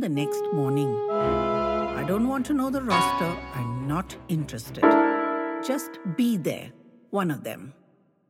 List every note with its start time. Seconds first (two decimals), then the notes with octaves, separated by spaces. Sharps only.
0.16 G#4
1.09 G#3 F4 B4 E5 F5
2.90 B3 C#4 F#4 C#5
4.82 D4 E4 A4 A#4